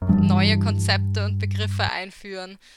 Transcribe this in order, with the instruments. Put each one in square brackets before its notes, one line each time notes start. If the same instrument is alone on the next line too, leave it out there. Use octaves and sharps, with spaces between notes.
[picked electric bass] F#2
[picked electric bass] G2 [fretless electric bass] E3 G3 D4